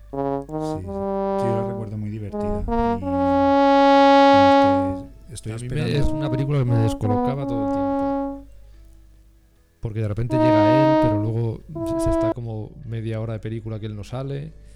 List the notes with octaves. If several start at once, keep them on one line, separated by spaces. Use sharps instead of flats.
C#3
D#3
G3
G#3
A#3
C#4
D#4
C#4
B3
C#4
D#4
E4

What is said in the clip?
Sí, sí. Sí, yo la recuerdo muy divertida y vamos que estoy a mí esperando. me- es una película que me descolocaba todo el tiempo. Porque de repente llega él, pero luego se está como media hora de película que él no sale,